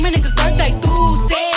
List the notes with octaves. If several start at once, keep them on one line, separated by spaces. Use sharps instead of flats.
F#6
B2
G2
A2
B5
G#2
A3